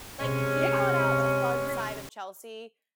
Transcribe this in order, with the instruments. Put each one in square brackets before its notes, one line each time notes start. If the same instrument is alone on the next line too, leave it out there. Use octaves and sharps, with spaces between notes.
[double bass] C3 [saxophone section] G#3 C#4